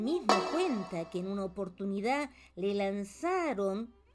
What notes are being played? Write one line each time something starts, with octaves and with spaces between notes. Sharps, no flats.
F#4 E5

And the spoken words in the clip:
mismo cuenta que en una oportunidad le lanzaron